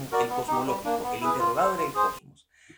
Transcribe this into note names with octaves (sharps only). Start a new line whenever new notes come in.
F#4 A#4 D5
B3
D#4 G4
G3
A#3 D4
B3
E4 G#4 B4
F4
A4 C5
F4
G#4 C5